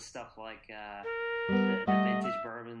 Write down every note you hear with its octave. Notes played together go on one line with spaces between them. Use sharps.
A#4
G3 B3
G3 A3 D#5 F#5
E5